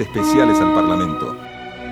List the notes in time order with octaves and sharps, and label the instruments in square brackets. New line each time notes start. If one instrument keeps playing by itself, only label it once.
[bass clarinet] D#4 [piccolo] D#6